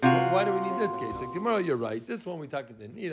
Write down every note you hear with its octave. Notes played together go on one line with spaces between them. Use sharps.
C3 F4 F#4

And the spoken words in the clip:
Why do we need this case? Like Gemara, you're right. This one we talked talk the need.